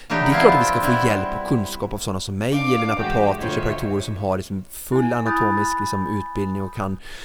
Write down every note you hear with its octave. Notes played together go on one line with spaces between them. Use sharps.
E3 F#3 D4 D#4 G4
B3 C4 E4 F4
G5
G3 E4 F#4
D4 F5 D6
A2 E3 G#3 F#4 G4
D2 F4 C#5 D#5 E5
E4 G#5
G#5 B5 D#6 F#6 G6 A6